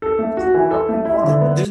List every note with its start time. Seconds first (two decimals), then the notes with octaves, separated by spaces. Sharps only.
0.02 A4
0.19 A3
0.37 F#4
0.54 E3
0.71 A4
0.89 A3
1.05 E4
1.23 D3
1.41 B3